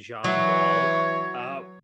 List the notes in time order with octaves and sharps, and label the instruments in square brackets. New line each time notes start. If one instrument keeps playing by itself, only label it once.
[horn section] E3 [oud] F#3 [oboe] C#5